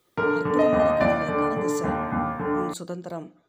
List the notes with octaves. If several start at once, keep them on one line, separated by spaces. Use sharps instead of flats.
D3 A#4
D3
D#5
D#2
D#5
D#2 D5
D3
D3
D#2
D#2
D3